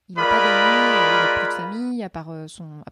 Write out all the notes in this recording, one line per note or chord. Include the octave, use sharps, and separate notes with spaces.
G#3 F4 A#4 B4 D5 B5